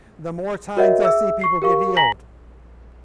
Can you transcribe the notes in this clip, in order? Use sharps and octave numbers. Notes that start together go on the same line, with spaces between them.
F#4 A#4 C#5 D#5 E5 F#5
G#4 E5 E6
C#6 C7
G4 A#4 F5 C#6
G#5 A#5 A#6 B6 F#7